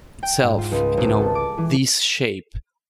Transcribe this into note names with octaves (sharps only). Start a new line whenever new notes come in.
G5
G#2
F4
C#2
G#1
A4
D6
E3